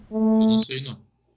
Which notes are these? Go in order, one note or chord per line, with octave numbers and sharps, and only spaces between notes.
A3